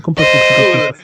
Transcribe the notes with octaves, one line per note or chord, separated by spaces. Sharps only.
C5 D#5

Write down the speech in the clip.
kompletnie przypadkiem Kurde,